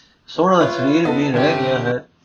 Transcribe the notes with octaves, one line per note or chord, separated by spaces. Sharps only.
E4 F4 B4 C#5
B3 D#4 A4
G1 C4 G4 E5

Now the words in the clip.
ਸੋਹਣਾ ਸਰੀਰ ਵੀ ਰਹਿ ਗਿਆ ਹੈ।